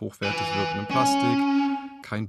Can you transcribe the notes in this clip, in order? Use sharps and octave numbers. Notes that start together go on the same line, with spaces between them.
B4 G#5
C#4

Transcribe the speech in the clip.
hochwertig wirkendem Plastik kein